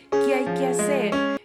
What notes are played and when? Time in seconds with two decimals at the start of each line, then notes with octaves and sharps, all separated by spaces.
0.12 C#4 G#4
0.46 F3
0.79 G#3
1.12 C#4